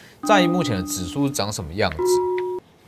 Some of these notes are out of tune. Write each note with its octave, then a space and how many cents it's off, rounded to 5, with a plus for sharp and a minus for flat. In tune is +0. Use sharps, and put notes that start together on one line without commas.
D4 +0 D#6 +0
F#4 -25 A#5 +45